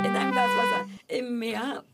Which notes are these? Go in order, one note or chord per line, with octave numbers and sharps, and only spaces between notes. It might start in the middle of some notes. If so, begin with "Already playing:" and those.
Already playing: G3 G4
B4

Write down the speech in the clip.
In einem Glas Wasser im Meer.